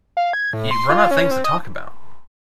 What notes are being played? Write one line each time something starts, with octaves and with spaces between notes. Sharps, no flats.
F5
G#6
A2
C6
F4
C#4
C4
D#5